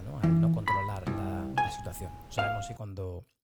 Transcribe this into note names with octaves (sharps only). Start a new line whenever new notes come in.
E3
B5
C2
G#5
F5